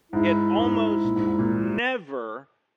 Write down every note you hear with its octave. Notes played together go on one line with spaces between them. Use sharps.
G#2 E4
G#2
A#2
G#2
G#2
A#2